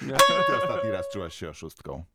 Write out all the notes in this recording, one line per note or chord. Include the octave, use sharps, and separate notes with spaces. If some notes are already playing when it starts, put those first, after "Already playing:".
C#5